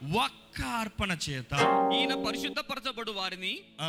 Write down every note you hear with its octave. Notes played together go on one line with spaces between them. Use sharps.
F#3 G3 A#3 C#4 C5 D#5